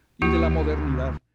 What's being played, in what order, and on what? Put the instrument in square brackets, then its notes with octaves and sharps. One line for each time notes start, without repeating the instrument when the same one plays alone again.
[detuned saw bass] D2 [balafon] A#3 E4 G4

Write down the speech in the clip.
y de la modernidad,